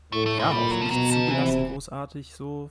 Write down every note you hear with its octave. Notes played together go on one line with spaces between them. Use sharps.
A2 A3
A3
G#3
A#2 G3
F#3
F3
B2 F#3
F3
C3 E3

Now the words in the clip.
ja auch nicht zugelassen, großartig so.